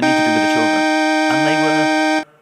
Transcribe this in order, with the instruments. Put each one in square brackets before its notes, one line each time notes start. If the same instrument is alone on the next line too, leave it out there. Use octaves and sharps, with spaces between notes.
[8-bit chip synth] D#4 G5